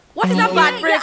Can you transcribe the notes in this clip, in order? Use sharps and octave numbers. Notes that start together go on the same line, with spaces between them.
F#3